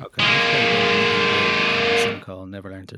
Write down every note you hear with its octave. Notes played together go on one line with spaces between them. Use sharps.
G#3 A#3